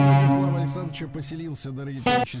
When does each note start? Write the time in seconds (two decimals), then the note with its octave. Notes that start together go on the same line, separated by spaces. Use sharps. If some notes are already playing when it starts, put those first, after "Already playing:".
Already playing: C#3
2.07 B3